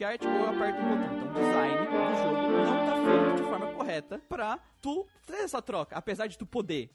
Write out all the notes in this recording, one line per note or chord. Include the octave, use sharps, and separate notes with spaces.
G3 A#3 D4 F4 G4
F4 G4
G3 A#3 C#4 D4
D3 G3 B3 D4 D#4
D#3 G#3 C4 D4
F3 A3 C4
D3 F3 A3 C#4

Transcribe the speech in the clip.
Art, ou eu aperto um botão. Então, o design do jogo não tá feito de forma correta pra tu fazer essa troca. Apesar de tu poder.